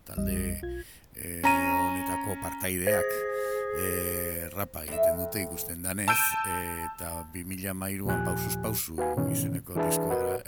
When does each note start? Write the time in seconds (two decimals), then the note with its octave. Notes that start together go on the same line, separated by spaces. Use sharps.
0.17 A1 E2 G3 D#5
0.62 B1 F4 G#6
1.44 C#4 A#5 D#7
2.87 G#4 C5 A#6
4.88 F2 E5
6.08 A5 E6 G6 D7 D#7
8.05 D#2 A#2 F3 G4 G#5 F#6
8.98 F#4 B4 F5 G#5
9.17 G#2 B2 D#3 E3 C#4
9.76 E3 D4 G#4 B4 E5 A5
10.11 F#4 A#4 B4 D#5 F#5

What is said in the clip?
talde e, honetako partaideak e, rapa egiten dute ikusten danez, e, eta 2000 mairuan pausuz pausu izeneko diskoa